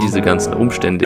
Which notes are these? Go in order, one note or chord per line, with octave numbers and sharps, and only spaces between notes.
F#2 D#3 G#3 B3
F#3 A#3
D#3